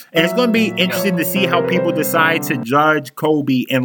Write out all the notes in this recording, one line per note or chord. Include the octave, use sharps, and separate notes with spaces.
F#3 E5
A#2
F3 C#5
C3 C5
A#4
B4
G3 C5
D3